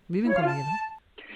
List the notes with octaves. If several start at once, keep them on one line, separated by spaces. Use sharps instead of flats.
E4
C#5
F5
F4
A5